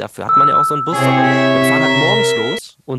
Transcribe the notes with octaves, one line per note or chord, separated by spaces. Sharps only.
E6
C3 C4 E4 G#4 C#5
E5
A#4